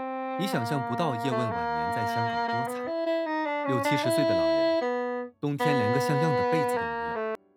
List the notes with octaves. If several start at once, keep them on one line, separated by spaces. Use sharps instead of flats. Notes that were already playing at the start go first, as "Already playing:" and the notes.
Already playing: C4
A#3
A3
A#3
A#3
B3
E4
E4
D#4
D4
C#4
D4
E4
B3
B3
A#3
A3